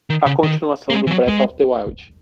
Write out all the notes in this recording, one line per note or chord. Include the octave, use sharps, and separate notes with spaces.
D#3
C#3
D#3
A#3
G#3
E3
F#3
G#3